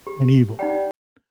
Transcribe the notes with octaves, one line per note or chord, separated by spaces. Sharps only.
G4
G3 D#4 F#5 G5